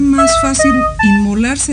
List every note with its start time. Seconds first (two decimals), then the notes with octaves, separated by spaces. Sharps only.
0.18 E5
0.59 D#5
0.99 A5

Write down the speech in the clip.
más fácil inmolarse